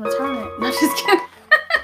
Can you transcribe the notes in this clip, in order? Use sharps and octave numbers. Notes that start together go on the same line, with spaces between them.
F4 A#4 C#5 D#6
C#6
D#6
F4 A#4 C#5 C#6
B5
C#6
B5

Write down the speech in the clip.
return it. No, I'm just kidding.